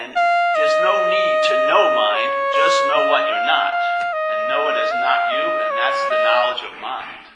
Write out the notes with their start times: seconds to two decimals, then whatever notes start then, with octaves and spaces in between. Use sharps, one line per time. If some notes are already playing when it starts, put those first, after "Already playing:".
0.16 F5
0.55 D#5
1.74 D#5
2.14 C#5
2.54 C#5
2.93 D#5
3.33 F5
3.72 F5
4.13 D#5
4.91 F5
5.31 D#5
5.71 C#5
6.10 D#5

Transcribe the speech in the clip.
And there's no need to know mind, just know what you're not. And know it as not you, and that's the knowledge of mind.